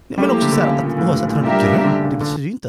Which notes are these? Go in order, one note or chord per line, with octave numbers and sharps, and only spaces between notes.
G3
F3 A3 A#3 E4 G4
D3
D3
C#3
A#2
A2
G2
A2
A#2 G3 D4 G4 A#4 E5
C#3
D3
D3
D3